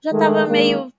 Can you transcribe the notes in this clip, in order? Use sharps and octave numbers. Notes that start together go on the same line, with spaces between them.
D#3 G#3 A3 G#4 A4
D#3 G#3 A#3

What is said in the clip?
Já tava meio.